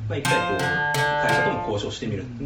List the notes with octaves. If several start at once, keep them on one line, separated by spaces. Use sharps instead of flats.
F3 C5
D3
D3
F3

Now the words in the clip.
まあ、一回こう会社とも交渉してみる、うん。